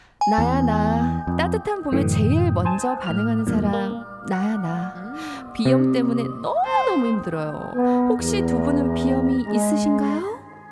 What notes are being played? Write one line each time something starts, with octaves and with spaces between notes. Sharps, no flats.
G#5
E2
F2
F#2 A2 D3 E3
C5 G#5 A5
A2 F6
E2 G2 A#2
A#3
F#5
C3
C5
B3
E2
G#3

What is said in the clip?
나야 나 따뜻한 봄에 제일 먼저 반응하는 사람 나야 나 음. 비염 때문에 너무 너무 힘들어요. 혹시 두 분은 비염이 있으신가요?